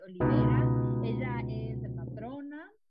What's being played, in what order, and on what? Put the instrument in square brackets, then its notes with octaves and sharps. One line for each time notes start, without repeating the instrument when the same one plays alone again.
[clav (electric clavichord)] C#2 B2 D#4 B4